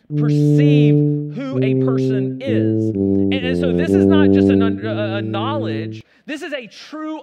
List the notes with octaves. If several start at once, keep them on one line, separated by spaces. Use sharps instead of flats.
D3
C3
A2
G2
F2
G2
A2